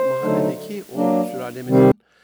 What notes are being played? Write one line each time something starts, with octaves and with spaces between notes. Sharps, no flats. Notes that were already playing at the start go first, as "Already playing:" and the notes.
Already playing: C5
D3 F#3 A3 D#4
F#3 A#3 D4
C3 D#3 G3 C4